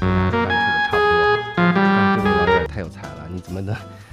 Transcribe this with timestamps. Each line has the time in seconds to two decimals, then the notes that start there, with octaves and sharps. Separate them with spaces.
0.02 F#2
0.33 A#3
0.50 G#5
0.93 G#4
1.57 F3
1.76 G3
2.25 G#4
2.47 A#4